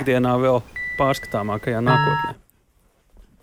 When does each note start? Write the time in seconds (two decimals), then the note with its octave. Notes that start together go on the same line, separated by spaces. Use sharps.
0.76 B6
1.87 D3 A#5 E6 G#6